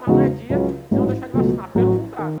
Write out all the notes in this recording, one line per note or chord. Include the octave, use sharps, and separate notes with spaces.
E2 C#3 G#3 D#4 F#4
C#2 C#3 F#3 C#4 F#4
A1 G#2 F#3 C#4 F#4
C#2 B2 F#3 A3
A1 A2 F#3
D#3